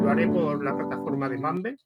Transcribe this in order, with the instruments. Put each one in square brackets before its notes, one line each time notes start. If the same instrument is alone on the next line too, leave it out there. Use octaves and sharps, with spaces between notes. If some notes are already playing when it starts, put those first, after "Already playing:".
Already playing: [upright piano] A2 G3 B3 D4 [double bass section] F#3 A3
[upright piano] D3
G3 B3 D4
C#3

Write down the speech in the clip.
Lo haré por la plataforma de Mumble,